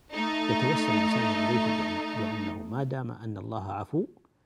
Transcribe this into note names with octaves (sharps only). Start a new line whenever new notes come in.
A3 D#4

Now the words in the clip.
يتوسل الإنسان إليه بأنه ما دام أن الله عفو